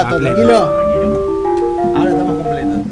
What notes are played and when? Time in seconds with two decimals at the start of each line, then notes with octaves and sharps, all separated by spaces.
0.11 G4 F6
0.28 D5 E6
0.45 E4 D#6
0.61 D5 D6
0.78 D5 D6
0.95 G4
1.12 G4
1.28 E4
1.45 F4 G#5
1.62 A#4
1.78 F4 F5
1.95 D4
2.11 A#4 F#5
2.28 A#4
2.45 A#4 F5
2.62 D4